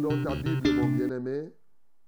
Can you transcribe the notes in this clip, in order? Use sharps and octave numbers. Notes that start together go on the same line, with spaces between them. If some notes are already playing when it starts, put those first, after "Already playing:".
Already playing: D4
C3
D2
C3
D2 D4
C3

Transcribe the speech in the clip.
donc ta Bible, mon bien-aimé,